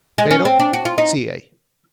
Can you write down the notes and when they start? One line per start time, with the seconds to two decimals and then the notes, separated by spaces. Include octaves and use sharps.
0.18 G#3
0.31 C#4
0.45 C4
0.59 D4
0.73 F#4
0.85 F4
0.98 D#4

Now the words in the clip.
pero sigue ahí.